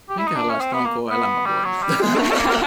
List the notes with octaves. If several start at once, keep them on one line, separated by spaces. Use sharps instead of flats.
G4
E4
D#4
D4
C#4
C4
B3
A#3
B3
G3
F#3
G3
G#3
A3
A3
A#3